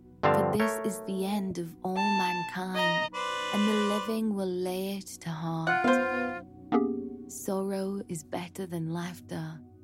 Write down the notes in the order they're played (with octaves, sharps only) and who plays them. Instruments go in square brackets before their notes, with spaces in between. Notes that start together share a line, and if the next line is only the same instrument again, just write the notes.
[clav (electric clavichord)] G2 D3 F3 C4 F5 A5
A3 A#4 C#5
[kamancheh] A5
D#5 A#5
[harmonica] B4 C5 D5
[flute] F4 [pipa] F#5
[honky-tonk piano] B3 [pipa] C5 F5
[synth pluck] A#3 B3 C#4 G4 G#4